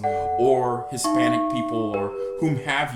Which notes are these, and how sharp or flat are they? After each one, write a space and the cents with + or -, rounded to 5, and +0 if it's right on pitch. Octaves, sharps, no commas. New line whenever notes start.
A4 -10 D5 +0 F#5 +0
D#4 +5 E5 +45 C#6 -20
G4 +15 B4 -15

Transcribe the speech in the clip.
mm-hmm. or Hispanic people or whom have